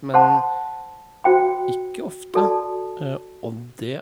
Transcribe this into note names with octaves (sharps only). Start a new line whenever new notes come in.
C5 F#5 A5 C6
F#4 C5 G5 B5
F#4 A4 D5 A5